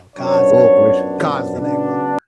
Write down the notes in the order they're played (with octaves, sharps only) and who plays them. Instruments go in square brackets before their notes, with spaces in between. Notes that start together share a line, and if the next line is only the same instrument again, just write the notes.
[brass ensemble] F#2 F3 B3 D4 C#5
C#3 F#3 B3 D4